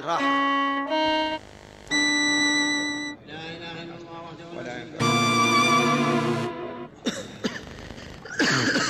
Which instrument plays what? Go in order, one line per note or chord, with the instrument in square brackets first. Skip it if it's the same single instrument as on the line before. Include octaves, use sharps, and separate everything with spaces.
[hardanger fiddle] C#4
D#4
[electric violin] D4 B6
[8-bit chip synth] A#2 D3 A#3 [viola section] B3 E4 F4 [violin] D6